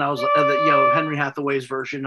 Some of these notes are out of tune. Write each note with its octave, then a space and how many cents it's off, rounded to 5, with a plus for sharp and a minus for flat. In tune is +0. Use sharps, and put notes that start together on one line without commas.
D5 -15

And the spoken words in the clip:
I was uh, the you know Henry Hathaway's version.